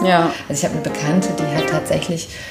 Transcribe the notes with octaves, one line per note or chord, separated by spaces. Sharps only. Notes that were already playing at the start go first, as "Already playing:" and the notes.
Already playing: G#3 F4
A#3
G#3 C4
A#3 D4
A#3 D4
D4 F4
C4 D#4 G4
F4